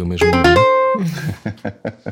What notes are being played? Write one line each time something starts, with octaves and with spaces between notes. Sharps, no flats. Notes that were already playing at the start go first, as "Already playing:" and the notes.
G#4
C4
F4
C5